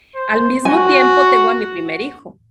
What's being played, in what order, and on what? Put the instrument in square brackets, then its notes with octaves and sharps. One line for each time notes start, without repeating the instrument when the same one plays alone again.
[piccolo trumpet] C5
[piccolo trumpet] F#4 [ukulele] G#5